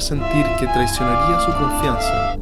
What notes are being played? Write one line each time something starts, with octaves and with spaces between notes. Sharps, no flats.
F4 E5
G#5
D5 F5
D4 D5
E5 F5